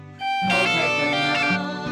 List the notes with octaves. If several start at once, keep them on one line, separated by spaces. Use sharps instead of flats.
G5
G4 F5
A4
D5
G4 F5
A4
G4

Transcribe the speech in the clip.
抛开烦恼